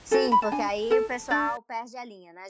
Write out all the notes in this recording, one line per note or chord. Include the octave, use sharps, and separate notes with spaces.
F#4 A4 G#5
B5
A5
D4 G#5
A4 A5
D4 D5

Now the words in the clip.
Sim, porque aí o pessoal perde a linha, né?